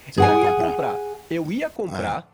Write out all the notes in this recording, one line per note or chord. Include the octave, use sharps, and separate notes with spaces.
G#4 F#5 G#5